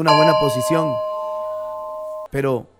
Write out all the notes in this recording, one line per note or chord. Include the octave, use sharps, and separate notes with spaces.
D#5 A5 C6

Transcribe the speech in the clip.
una buena posición. Pero